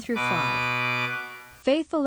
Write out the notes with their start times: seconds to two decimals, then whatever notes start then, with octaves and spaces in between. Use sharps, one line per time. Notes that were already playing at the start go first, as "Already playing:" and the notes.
0.15 B2 B4 D6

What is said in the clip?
through 5. Faithful